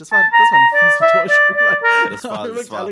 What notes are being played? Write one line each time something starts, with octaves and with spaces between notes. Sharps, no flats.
A5
A#5
A#5
D5
E5
D5
D5
A#4